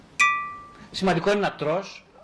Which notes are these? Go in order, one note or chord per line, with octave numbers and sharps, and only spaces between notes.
D6 B6 D7 D#7